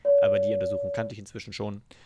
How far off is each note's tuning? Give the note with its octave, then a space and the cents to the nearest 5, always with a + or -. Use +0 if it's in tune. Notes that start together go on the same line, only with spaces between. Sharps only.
C#5 +40